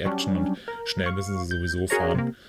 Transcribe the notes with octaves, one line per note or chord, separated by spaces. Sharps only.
F#3 G3 C#4 D4
A#4
F5 C#6
G6
C#4 F#4 G#4 A#4 C#5 A#5
C3 A#3